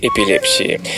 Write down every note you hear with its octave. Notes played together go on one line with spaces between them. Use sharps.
C#6
C6
D5
C5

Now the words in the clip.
эпилепсии.